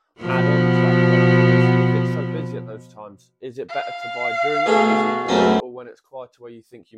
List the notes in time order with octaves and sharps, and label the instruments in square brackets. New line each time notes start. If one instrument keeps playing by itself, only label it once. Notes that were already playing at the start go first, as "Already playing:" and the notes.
[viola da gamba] B2 F3 B3
[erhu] F5
[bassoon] B2 [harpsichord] A3 G#4 A4
[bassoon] C#2 [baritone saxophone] F#2 [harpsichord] A3 C4 C#4